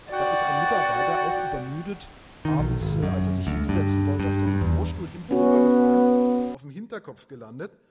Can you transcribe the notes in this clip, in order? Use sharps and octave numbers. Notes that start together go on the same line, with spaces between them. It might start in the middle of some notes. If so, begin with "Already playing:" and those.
F#4 D5 F#5 G5
D#3
B1
G#1
F#2
D2
G2
G2
G2
E2
B3 C#4 F#4